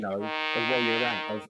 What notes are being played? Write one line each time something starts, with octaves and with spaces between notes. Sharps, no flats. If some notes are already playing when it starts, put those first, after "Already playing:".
D#3